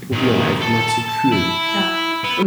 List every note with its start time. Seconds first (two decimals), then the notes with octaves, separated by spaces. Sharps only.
0.12 A#2 D#3
0.61 A4
0.89 A5
1.32 E4
2.25 B3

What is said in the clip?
probieren, einfach mal zu fühlen. Ja, und